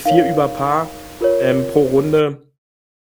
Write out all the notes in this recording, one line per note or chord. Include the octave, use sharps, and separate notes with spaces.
D#4 A#4 C#5 F5
F4 A#4 C#5